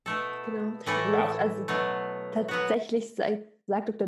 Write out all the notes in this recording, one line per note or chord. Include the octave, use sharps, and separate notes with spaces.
B2 A3 E4 A4
A2 E3 A3 E4 A4
B2 F#3 A3
F#3 B3 F#4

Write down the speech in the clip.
Genau. Und das, also tatsächlich seit sagt Dr.